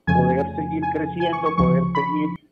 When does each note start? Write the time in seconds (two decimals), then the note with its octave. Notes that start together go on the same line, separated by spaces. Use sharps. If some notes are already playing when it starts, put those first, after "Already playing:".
0.07 F2 C#3 F3 A3 G#5
0.83 G#5
1.20 G#5
1.33 C#6
1.45 C#6
1.57 D2 C#3 F3 C#6
1.95 B5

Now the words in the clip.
poder seguir creciendo, poder seguir